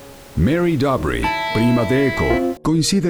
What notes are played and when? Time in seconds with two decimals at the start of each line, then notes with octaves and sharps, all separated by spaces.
1.24 E4 A5
2.30 C4 F4